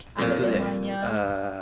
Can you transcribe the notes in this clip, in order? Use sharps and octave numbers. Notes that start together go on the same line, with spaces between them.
F2 A#2